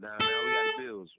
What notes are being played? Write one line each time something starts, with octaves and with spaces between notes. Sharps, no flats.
A4